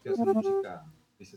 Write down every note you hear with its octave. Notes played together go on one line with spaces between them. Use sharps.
G4
A#3
G4
A3
G4